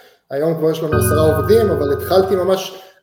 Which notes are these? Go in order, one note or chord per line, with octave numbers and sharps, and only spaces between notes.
F2 A2 F#4 D#6 F#6 G6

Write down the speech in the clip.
היום כבר יש לנו עשרה עובדים, אבל התחלתי ממש,